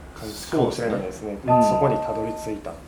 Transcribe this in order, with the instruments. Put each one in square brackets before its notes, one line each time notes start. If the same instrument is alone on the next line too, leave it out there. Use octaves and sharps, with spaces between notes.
[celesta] D#5 A5 D#6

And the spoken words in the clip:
感じかもしれないですね。そうですね。うん。そこにたどり着いた。